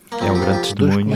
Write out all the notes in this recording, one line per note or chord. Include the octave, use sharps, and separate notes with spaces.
A#3
F2 C4
G4
F2 F4
G4